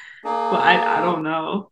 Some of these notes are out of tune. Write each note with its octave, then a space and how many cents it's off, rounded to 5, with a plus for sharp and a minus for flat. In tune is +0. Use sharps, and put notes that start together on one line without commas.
A#3 -10 D4 +40 G#4 +30